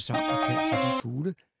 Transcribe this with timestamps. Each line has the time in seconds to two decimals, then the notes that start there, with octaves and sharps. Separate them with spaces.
0.14 D#4 D#5 G5
0.28 C#5 F5
0.42 D#5 G5
0.57 D#5 G5
0.72 C4 C#5 F5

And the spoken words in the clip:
sang og kald fra de fugle,